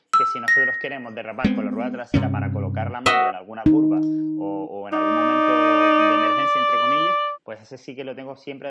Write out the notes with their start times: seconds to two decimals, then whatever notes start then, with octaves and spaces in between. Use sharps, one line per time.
0.14 E6
0.48 A#6
1.44 G#3 B3 C4
2.14 G2 C3 C#4
3.06 F#4 D#5 E5
3.66 D#4
4.93 D#4 D5